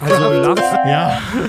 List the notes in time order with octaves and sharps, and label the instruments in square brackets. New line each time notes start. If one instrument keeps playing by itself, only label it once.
[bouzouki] A3 C#5
[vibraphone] F4 B4
[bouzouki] C4 [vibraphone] D5 F5 F#5